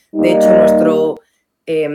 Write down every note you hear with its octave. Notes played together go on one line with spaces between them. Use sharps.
G3 A#3 D#4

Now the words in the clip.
De hecho, nuestro.